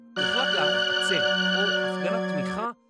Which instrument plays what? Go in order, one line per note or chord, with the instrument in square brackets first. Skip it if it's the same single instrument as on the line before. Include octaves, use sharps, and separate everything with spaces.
[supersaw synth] F#3 D5 G#6 [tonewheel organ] F#6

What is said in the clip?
הוחלט לערוך עצרת או הפגנת תמיכה